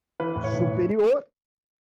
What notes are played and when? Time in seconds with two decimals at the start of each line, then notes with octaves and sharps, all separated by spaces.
0.20 E3 B4
0.36 A2
0.44 C#5
0.52 B1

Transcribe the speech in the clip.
superior,